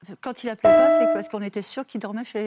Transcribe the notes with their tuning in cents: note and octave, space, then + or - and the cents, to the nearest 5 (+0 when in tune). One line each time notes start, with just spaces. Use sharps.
D#4 +0 E5 +0